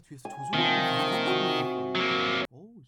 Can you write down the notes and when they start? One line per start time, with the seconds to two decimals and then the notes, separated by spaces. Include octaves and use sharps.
0.25 G#5
0.53 C3 D#3 F3
1.07 F5
1.27 F#4
1.95 F#3 A#3